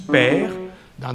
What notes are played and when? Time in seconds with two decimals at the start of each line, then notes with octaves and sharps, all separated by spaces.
0.08 D3
0.19 D#3
0.30 C#3
0.41 F#3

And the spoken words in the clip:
pères d'un